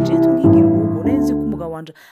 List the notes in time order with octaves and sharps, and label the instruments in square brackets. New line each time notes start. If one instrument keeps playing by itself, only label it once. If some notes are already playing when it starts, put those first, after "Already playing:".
Already playing: [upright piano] C2 C3 E3
E4
A1 G2 E3 E4
D2 D3